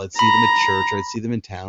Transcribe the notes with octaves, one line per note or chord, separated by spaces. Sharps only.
A#5 B5